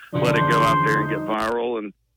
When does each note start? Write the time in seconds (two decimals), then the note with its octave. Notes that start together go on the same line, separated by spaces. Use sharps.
0.13 F#1 D3 F3 D4
0.33 E2 C5
0.97 D#4